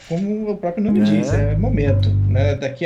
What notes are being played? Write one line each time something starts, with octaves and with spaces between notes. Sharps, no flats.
G#3
G#1
G1